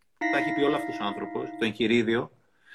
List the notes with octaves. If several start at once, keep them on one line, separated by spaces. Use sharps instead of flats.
D#4 E4 F5 A#6 B6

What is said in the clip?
τα έχει πει όλο αυτός ο άνθρωπος, το εγχειρίδιο.